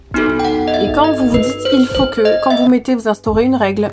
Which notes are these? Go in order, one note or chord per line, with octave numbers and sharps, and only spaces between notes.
B3 D#4 F#4 A4
G5
F#5
D#5
E5
D#5
B4
C5
C5
D#5
E5